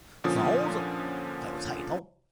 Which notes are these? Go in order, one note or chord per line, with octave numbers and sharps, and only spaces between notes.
A#2 D3 F3 C#4 F4 D#6